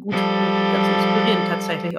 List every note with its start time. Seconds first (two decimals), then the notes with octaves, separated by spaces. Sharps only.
0.11 F3 G3 A4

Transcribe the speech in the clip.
gut und ganz inspirierend tatsächlich.